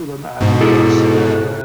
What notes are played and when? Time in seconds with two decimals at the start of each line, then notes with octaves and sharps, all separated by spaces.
0.40 G#2 B2
0.61 E4 G#4 A4